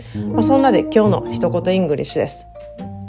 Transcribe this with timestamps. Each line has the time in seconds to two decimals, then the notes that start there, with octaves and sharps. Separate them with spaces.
0.14 G#2
0.34 D#4
0.70 D#4
1.06 A#2
1.62 F#3